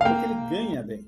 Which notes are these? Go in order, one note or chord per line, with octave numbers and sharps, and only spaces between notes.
F5
A#3 G5